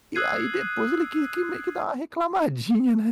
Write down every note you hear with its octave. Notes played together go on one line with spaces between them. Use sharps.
D#6 E6 F#6 G#6 C7 D#7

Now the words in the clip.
E aí depois ele quis que meio que dar uma reclamadinha, né?